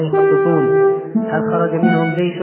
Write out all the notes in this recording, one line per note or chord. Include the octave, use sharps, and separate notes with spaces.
G4
A3
F#5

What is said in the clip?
يخططون. هل خرج منهم جيش؟